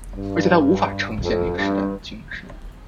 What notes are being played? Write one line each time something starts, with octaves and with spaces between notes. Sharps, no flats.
G2
F2
G2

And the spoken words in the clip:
而且他无法呈现那个时代的精神。